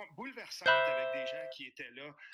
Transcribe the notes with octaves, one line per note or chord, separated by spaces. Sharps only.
C5 E5 B5 F#6 G6